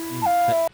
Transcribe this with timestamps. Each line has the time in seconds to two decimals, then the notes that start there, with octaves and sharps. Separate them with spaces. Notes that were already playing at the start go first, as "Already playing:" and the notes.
Already playing: E4
0.22 A5
0.26 F5
0.52 E5